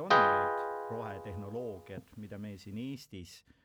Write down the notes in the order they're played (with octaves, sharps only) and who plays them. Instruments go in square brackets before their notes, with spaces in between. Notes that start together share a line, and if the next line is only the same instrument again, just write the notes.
[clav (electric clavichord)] F4 G#4 B4 D#5 G5